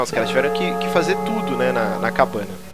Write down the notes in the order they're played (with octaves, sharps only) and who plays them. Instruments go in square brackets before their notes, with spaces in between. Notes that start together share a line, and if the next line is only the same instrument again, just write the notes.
[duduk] F#3 [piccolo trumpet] G#4 [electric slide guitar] A4 F5